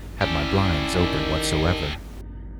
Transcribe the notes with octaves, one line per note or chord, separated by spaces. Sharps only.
C#4 E4 G4 A4 D5
D#3